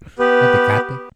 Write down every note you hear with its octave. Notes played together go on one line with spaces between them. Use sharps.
B3 G4 B4